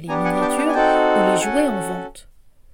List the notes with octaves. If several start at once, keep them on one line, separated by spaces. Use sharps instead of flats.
B3 D4 G4 G#5 A#5
F#5 G#5
G5 A5
G5 A5
G#5
C4 D#4 F#4 A4 G5 A5
C#4 F#4 A4 F#5 G#5